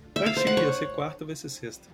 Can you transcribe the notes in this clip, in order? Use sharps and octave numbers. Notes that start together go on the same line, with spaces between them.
E5
F5
C5
F#5
C#5